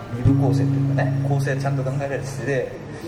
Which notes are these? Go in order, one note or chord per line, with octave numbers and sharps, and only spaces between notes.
A2 C#3 C#4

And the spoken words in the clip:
二部構成というかね構成はちゃんと考えられてて